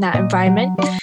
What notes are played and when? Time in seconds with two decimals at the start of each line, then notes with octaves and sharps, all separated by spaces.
0.14 A#2 D#5
0.47 F#3
0.78 F#3 D5